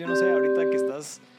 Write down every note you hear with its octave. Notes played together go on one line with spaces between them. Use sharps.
C4 G4 D5